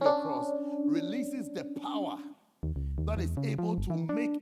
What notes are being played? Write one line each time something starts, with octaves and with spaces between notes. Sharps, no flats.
C#4 D4
D#2
C#2
D#2
E2
C#3
F3
G1
E3
D4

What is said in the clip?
your cross releases the power that is able to make